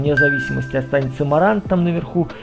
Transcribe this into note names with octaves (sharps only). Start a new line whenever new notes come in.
G6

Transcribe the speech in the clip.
Вне зависимости, останется Марант там наверху